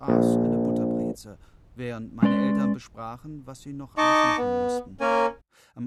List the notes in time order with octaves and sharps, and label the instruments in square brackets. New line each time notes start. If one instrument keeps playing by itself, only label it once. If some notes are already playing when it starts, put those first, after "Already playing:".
[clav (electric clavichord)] A#1
[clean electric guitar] G#3 C#4 B4 D5 C6
[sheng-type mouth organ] D#4 D#5 A5 C#6 D6
B3
A#3 C#4 A#4 G#5